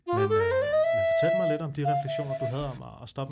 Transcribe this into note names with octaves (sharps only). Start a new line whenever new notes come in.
F4
G4
A4
A#4
C5
D5
D#5
E5
F5
E5
E5
E5